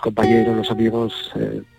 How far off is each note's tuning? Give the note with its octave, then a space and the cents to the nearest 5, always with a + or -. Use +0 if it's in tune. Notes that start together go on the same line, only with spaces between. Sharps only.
F#4 +25